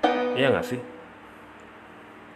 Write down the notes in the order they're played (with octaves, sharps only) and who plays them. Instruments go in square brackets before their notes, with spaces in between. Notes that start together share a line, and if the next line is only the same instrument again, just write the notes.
[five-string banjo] B3 D#4 B4 F#5 G5